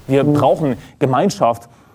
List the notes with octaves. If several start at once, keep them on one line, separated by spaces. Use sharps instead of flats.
D3